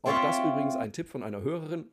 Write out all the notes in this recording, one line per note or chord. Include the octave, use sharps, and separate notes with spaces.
C4 F4 C#5 D5 E5 F5